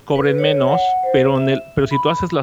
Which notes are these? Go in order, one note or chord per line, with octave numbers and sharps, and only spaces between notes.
B4
C#5
F#5
C5
E5
B5